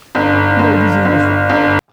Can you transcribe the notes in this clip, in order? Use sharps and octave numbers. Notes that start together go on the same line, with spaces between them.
G1
G1
G1
G1